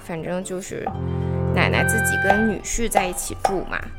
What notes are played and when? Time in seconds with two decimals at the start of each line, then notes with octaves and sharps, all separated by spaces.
0.88 F2 C3
1.78 G5